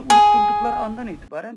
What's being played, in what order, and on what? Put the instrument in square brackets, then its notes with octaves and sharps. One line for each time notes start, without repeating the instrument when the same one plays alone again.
[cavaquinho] G#4